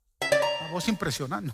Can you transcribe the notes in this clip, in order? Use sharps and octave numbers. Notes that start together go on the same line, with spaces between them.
E5
D5
A#5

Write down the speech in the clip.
Una voz impresionante.